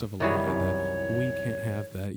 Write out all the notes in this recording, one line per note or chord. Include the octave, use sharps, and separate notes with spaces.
C3 D#3 E3 G3 F#4 G#4 C#5
C2 F#2